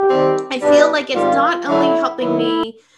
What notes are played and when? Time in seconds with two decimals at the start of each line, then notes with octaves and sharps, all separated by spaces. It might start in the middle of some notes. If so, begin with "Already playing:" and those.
Already playing: G4
0.09 D#3 G3 C4
0.61 B2 G3 B3 D4
1.14 G#2 D#3 G3 C4 F4
1.67 D3 F#3 A3 C#4 E4
2.19 D#3 F#3 B3 E4